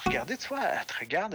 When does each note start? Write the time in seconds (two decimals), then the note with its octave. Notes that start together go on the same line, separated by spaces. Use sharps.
0.06 F#4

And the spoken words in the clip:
regarder, tu vois, elle te regarde,